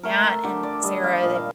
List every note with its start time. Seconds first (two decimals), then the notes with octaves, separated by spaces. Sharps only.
0.03 A3 A#4
0.24 A4
0.44 D3 G4
0.63 D5
0.83 G3 D#5
1.04 F5
1.23 A#2 D#5
1.35 F5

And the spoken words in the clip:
Matt and Sarah, they've,